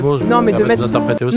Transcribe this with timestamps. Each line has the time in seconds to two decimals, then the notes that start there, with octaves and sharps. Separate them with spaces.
0.20 F3 D#4
0.39 F3
0.57 F3
0.75 A2
0.93 A2 D4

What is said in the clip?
mots, non, mais de mettre. Aussi.